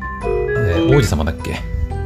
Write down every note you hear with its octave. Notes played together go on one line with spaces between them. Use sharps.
C6 A6
F#4 G#4 A#4 F5 D#7
G#4 G#6
E4 B4 C#5 G#5 D#7 G7
F6 A6 B6 C#7 D7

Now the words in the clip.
えー、王子様だっけ